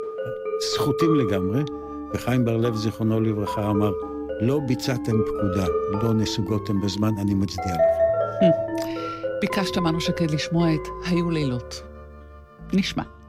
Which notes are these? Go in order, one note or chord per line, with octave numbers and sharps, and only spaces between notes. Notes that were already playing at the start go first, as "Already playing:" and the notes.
Already playing: A4
C5
A4
A4
A4 D6
A4
D4
D4
C5
C5
D4 D6
C5
A4
C5 B5
A4
D4
C5
D4
D4
A4
C5
A4
B4 A5
E4
G4
E4
E4
G4
B4 F#5
E5
G4
E5
B4
D5
E4 E5
E4
B4
C5
F#4
F#4
C5
C5
F#4
F#4
F#4
C5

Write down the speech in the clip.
סחוטים לגמרי, וחיים בר-לב, זיכרונו לברכה, אמר, לא ביצעתם פקודה, לא נסוגותם בזמן, אני מצדיע לכם. ביקשת מנו שקד לשמוע את "היו לילות". נשמע